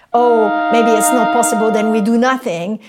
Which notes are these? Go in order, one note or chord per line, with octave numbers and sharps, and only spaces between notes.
D#4 F5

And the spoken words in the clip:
Oh, maybe it's not possible, then we do nothing.